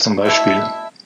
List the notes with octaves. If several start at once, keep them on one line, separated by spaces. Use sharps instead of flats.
B2 A3 E4 E5